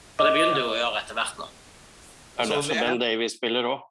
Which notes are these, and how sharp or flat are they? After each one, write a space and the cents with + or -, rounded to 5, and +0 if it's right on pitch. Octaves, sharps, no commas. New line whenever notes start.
D#5 +15 D6 +0